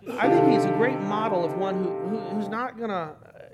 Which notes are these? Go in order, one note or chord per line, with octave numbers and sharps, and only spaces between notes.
C3 D#3 D4 F4 G4 A4